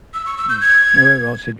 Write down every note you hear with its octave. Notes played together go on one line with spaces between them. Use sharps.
E6
C#6
E6
G6
G#6